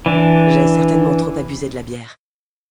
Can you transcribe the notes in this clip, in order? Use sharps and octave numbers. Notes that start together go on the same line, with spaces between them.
E3 D4